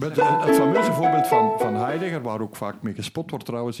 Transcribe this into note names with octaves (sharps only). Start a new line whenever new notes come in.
B4 A5
C#4 E4 A4 C#5
B4 E5 B5
E4 C#5 F#5
A4 E5 A5
F#4 B4 F#5
E4 C#5